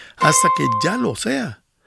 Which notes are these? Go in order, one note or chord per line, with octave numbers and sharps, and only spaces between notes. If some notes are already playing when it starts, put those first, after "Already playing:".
C5 C6 C#6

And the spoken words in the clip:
hasta que ya lo sea,